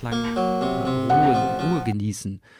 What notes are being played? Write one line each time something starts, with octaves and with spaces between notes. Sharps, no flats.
A#3
F#3
C3
C3
A1 F#5
F3
F3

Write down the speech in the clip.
lang Ruhe, Ruhe genießen.